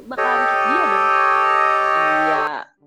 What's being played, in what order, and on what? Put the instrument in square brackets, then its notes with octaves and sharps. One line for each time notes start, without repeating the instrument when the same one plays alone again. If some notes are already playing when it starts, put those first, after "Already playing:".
[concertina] G4 A4 C#5 D#5